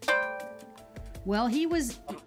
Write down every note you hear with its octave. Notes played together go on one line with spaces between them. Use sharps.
G3 C5 D5 G5